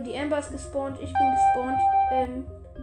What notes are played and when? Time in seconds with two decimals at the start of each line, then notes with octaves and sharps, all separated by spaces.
1.15 G5